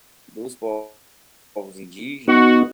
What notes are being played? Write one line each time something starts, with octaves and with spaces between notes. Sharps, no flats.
B3 D#4 F#4